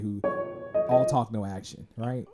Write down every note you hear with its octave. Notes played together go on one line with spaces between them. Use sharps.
C#5
D#5
D#5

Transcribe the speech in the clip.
who all talk no action, right?